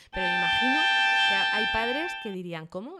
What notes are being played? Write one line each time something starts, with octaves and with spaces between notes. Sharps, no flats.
G5 A5